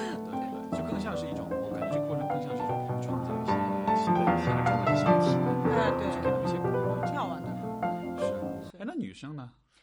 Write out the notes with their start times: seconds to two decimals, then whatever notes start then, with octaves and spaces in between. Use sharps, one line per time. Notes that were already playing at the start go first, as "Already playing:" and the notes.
Already playing: A3 B3
0.13 A3
0.33 C4 G5
0.52 A3
0.72 E2 E5
0.92 E2
1.11 B3 D5
1.31 A1
1.50 A1 C5
1.71 A1
1.82 E5
1.90 D3 D5
2.10 D3
2.21 G5
2.30 B3 F5
2.50 B3
2.60 A5
2.69 B2 G5
2.89 B2
3.08 F2
3.29 A3
3.48 G2 A5
3.68 G2
3.87 A3 A5
4.07 F3
4.15 G5
4.27 E2 F5
4.47 B2
4.66 G2 F5
4.86 D3 E5
5.06 F3 D5
5.26 C3
5.46 B3
5.65 E2 A4
5.76 B4
5.85 F2 C5
6.05 F2
6.25 C2 C5
6.45 F3
6.64 B2 G4
6.74 B4
6.83 B1 D5
6.93 D5
7.03 F3 F5
7.23 C4
7.43 B1
7.63 A3
7.82 F3 F5
8.03 F2
8.18 D5
8.22 G2 C5
8.42 A1